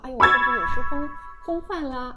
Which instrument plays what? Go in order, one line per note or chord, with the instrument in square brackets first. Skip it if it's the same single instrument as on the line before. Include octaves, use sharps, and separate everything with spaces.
[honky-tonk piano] B5 C#6 E6 G#6 A6